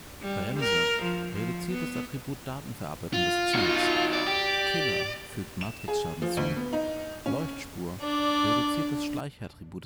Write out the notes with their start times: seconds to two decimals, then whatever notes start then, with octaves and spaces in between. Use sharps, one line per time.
0.22 G3
0.60 A#4
1.03 F3
1.32 F3
1.72 B3
3.13 F4
3.55 D#4 F#4
4.13 D5
4.27 G4
5.61 E7
5.88 G#4
6.22 F3
6.37 D2
6.56 B3
6.73 D#4
7.26 C#4
8.01 D4 D5